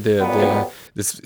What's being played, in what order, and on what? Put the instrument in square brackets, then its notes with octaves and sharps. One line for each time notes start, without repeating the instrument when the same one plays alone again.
[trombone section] F2 A#2 F#3 G3 B3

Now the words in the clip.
der, der, der, genau. das